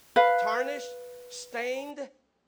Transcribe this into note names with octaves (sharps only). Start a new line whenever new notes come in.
B4 F5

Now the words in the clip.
tarnished, stained